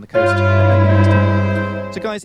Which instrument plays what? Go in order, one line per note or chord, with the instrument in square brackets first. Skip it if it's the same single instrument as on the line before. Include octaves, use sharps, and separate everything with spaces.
[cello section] G2 E4 [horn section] F4 [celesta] C#5
[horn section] G#3 C4 C5